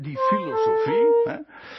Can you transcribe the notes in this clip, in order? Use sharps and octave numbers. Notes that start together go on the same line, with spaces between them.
C5
A4
A#4